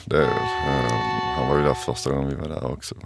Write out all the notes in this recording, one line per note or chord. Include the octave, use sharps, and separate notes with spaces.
F#4 A5